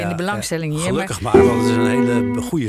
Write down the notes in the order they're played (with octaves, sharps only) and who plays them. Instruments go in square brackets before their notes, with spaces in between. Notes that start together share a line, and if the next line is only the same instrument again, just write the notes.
[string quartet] B3 [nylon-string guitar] G4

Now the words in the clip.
in de belangstelling hier. Gelukkig maar, want het is een hele goede